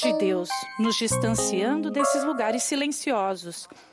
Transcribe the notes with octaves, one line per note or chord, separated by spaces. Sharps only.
D#4 D5
G5 C6 C7 C#7
C6
B1 C5 C#6
G#3 C4 D#5
C#5 D5 E5 F5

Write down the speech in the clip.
de Deus, nos distanciando desses lugares silenciosos.